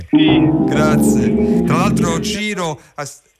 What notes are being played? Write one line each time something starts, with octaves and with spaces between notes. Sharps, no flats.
D#3
C2
C2
G3
D2
D2
G#3
D#2
G#3
F3
C3
D2
G#3
G#3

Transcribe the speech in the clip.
tutti. Grazie. Tra l'altro Ciro ha,